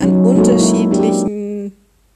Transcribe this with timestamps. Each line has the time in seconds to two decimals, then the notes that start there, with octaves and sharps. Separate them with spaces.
0.01 F#3 C#4 D#4
0.35 G#3 A#3 D#4 F#4 A4 C#5
0.59 E4
0.91 D4 G4